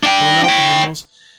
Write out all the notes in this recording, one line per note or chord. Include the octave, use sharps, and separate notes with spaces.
D4 G5
C#5 G5